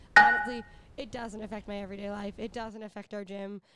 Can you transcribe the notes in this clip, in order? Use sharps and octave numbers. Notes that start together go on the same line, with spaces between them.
G#5 F#6 A#6